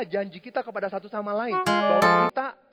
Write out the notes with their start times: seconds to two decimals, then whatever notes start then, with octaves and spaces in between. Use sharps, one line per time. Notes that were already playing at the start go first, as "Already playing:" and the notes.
1.52 F#4
1.66 G#3 F4
1.82 D5
2.02 F3 A4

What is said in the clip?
janji kita kepada satu sama lain. Bahwa kita